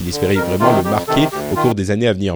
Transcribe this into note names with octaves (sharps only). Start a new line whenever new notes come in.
D3
F2 A#4
C3 D#3 F4
F2 G4
C3 D#3 A4
D2 G4
D#3 F4